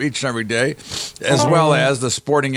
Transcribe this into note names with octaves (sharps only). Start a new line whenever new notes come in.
E3
D4
D#3